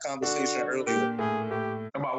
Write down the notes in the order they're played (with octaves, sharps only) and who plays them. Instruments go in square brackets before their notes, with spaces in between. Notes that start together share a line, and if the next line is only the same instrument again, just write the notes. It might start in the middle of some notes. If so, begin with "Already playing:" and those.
[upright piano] D3 D4 [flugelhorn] F#4
[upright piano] A#2 A#3 [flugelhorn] G4
[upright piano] A2 A3 [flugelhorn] G#4
[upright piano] A2 A3 [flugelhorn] G4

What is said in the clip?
conversation earlier about